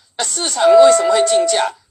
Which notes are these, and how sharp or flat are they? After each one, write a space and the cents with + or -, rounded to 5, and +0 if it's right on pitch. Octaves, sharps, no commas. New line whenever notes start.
E5 +20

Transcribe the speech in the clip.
那市场为什么会竞价？